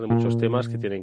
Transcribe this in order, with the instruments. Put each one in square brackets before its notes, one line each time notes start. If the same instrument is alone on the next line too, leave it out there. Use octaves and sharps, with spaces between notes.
[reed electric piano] A#2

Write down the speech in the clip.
de muchos temas que tienen